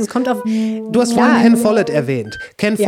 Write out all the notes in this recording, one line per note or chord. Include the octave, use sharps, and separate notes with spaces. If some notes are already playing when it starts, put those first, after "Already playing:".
B4
A3
A#3
G6